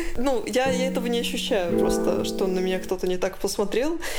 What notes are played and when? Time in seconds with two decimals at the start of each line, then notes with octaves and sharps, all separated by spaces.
0.66 F#3 D#4 A#4
1.68 F3 A3 E4 G4 A4 B4